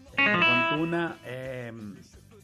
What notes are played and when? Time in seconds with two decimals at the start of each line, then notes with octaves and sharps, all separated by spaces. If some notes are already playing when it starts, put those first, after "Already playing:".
0.18 C#4
0.26 G#3
0.34 F3
0.42 E4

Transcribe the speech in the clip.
el Brujo Antuna. eh,